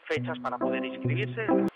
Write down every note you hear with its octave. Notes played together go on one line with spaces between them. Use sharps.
B2
G3 C4 E4
B2
G3 C4 E4